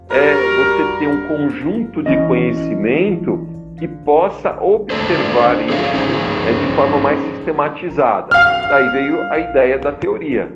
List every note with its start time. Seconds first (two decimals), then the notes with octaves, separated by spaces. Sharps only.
0.11 G3 F#4 A#4
2.06 E3 C#4 D#5
4.90 D4 A4 C5
5.70 G#4 A4 C5 C#5 E5 F5
5.94 C#4 D#4 G#4 C5
8.31 F5 F6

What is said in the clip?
é, você ter um conjunto de conhecimento que possa observar isso né, de forma mais sistematizada. Daí veio a ideia da teoria.